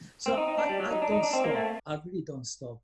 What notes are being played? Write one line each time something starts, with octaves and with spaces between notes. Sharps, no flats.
C4
D#4
D#4
D4
G3
F#3
D#4
D4
D#4
D4
C4
A#3
A3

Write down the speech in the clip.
So I, I don't stop. I really don't stop.